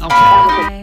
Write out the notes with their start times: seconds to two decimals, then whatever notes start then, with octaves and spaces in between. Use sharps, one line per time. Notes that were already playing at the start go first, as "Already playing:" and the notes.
0.10 A#3 B5
0.49 D#4 G4